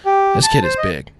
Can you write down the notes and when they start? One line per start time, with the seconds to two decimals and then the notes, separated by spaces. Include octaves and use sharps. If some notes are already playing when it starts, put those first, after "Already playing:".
0.06 G4
0.43 A5
0.63 C5
0.78 D#5